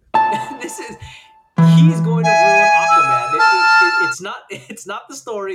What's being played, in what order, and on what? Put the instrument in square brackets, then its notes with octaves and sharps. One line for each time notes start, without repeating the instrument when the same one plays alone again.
[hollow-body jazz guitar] A5
E3
[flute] E5 [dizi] G#5
[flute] E6
[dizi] A5 [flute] F6